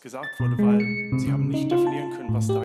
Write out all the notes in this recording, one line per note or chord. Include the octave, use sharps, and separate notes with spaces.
A6
B2
G#3
C#7
C3
C#3
D#4
F4
A5
A2
G4